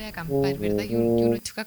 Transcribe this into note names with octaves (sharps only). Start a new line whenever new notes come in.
C#3
G#2
A#2